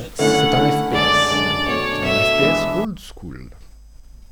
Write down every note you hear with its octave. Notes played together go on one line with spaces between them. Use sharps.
D3 A3 C#4 E4 F#5
D3 A3 C#4 E4
F#2 D3 G#3 D4 D5
F#2 D3 G#3 D4 D5
B2 A3 D4 C#5
B2 A3 D4 E5
E3 G#3 B3 D4